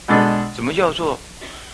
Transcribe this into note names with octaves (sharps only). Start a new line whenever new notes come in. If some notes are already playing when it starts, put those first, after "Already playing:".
B2 G#3 D4 A4